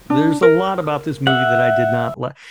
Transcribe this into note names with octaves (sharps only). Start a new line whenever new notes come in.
D4
A#4
E5 F#5